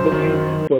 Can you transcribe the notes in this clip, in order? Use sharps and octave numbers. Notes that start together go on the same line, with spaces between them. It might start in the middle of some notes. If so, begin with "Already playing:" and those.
Already playing: F#2 C5
D#3
D#3